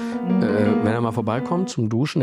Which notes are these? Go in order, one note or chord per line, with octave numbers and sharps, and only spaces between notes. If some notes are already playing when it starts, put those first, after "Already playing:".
Already playing: A#3
B3
A#3
G#3
B3
A#3
B3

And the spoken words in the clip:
Mhm. äh, wenn er mal vorbeikommt zum Duschen.